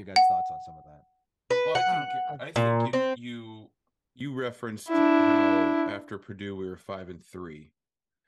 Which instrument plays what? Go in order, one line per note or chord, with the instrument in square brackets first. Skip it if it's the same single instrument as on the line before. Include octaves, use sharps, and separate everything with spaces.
[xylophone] F#5
[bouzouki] B4
F#5
A#2
C4
[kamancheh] D4 E4